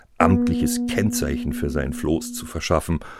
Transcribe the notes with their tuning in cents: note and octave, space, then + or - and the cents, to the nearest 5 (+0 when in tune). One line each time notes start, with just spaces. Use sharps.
B3 -35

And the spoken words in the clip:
amtliches Kennzeichen für sein Floß zu verschaffen.